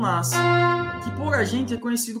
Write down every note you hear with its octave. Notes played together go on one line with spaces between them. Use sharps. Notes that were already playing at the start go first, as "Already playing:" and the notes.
Already playing: B2
F4
G2
F2
G2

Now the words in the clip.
nasce, que por a gente é conhecido